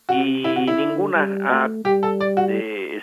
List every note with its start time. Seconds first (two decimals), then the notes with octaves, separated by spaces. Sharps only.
0.09 C3 F#4
0.44 E4
0.56 F#4
0.67 E4
0.79 D3
1.15 G3
1.50 A3 F#4
1.85 G3 G4
2.03 A4
2.20 D5
2.37 F#4